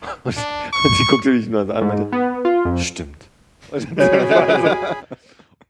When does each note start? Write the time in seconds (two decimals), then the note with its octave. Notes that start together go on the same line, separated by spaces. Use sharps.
0.37 D4
0.73 C#6
1.81 G#2
2.13 B3
2.45 F4
2.65 F2
4.00 F#4 G#4 C#5 G#5 B5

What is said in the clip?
Und, und sie guckte mich nur an und meinte, stimmt. Und dann war so,